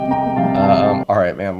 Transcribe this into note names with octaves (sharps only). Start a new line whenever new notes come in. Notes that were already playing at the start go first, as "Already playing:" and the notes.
Already playing: C3 G3 G4 D#5 G5
G5 A#5
C3 G3 F5 A5
F5 A5